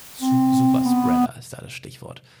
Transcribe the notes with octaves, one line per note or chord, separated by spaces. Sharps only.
C4
B3